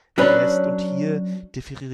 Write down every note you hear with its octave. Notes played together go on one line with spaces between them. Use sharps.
F#3 C#4 D4 B4